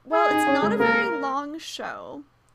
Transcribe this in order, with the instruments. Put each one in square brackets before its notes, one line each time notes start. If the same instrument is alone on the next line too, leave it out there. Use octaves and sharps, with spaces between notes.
[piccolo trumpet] G#4
[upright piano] D#4
C#4
G#3
[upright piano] A#3 [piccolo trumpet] A#4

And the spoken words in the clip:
Well, it's not a very long show.